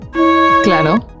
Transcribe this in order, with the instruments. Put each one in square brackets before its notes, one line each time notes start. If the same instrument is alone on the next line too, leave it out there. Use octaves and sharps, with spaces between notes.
[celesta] E4 D#5 [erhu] C#5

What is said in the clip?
Claro.